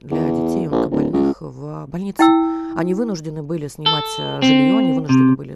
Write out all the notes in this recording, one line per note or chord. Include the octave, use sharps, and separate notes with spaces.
E2
A#1
D1
C#2
E4 G5 E6
A4
C4
C3